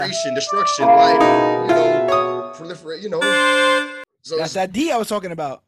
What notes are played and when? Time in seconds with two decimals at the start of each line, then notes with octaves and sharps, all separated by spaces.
0.11 E5
0.49 D5
0.80 C#3 A#3 E4
1.20 B2 D#4
1.69 F4 E5
2.08 C#5 D#6
3.22 D4 C5